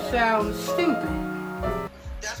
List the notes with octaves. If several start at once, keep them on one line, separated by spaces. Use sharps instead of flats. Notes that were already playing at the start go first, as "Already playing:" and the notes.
Already playing: F#2 D#3 G#3 D#5 F5
A2 F3 G#3
C#5 D#5
D#5 F5
D#5 F5
F#2 D#3 F#3
C3 F3 G#3 D5 E5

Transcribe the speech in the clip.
sound stupid. That's